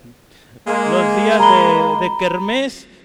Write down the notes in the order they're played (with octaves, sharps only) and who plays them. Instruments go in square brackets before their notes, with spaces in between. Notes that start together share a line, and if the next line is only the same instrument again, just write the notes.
[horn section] G#3 A#3
[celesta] A#5 B5 G7